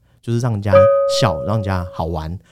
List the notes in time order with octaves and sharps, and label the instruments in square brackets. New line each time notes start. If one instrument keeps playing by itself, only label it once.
[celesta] C#5 D#6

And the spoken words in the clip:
就是让人家笑，让人家好玩。